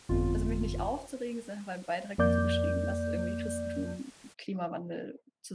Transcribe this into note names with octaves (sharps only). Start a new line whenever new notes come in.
G1 F2 F4
F2 A#3 D5 G6